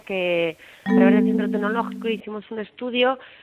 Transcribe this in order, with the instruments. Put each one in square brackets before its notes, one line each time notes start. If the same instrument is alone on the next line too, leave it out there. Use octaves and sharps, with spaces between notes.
[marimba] G3 A3 B3 A4